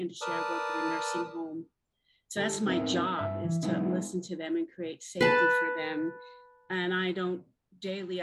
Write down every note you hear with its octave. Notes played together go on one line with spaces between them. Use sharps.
A#4 B4 D5 A5 D#6
G3 G4 A4
B3 C4 D#4 A#4 D5 E5
G2 E5
E3
F#3 G#3 B3 D#4 E4
B4 A5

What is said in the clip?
industry, I work in a nursing home so that's my job is to listen to them and create safety for them. And I don't daily,